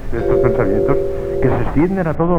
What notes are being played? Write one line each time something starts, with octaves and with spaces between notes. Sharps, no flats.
F4 G4 G#4 B4 C#5 F5